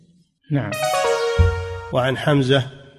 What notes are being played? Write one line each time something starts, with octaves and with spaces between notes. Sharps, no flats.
D#5
F#5
C#5
A#4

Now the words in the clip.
نعم. وعن حمزة